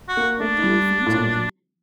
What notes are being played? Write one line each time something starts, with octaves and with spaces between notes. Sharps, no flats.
F#4
A#3
A3 D4
G3
A2
A#2